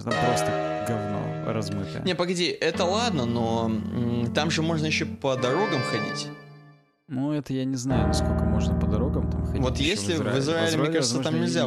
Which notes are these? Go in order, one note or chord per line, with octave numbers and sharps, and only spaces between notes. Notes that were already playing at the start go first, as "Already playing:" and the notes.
D#2 D#5
F#2 A3
C#2 D3 C5 D5
A#1 D#2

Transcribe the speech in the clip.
Там просто говно размытое. Не, погоди, это ладно, но там же можно еще по дорогам ходить. Ну, это я не знаю, насколько можно по дорогам там ходить. Вот если в Израиле, в Израиле, в Израиле мне кажется, возможно, там нельзя.